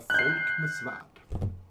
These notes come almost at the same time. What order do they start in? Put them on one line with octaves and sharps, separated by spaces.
F#6 G6 C7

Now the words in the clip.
folk med svärd.